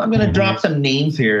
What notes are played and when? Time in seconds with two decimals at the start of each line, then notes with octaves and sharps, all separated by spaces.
0.15 C3
0.22 A2
0.28 F2
0.35 A2